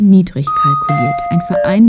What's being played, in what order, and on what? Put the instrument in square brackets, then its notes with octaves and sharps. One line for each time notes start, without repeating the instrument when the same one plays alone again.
[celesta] D#6
[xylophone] F5
[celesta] D5